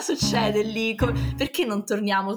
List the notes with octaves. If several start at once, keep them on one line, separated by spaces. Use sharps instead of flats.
C#3 G#3 C#4
C#2 B2 F#3 C#4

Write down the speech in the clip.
succede lì? Come, perché non torniamo?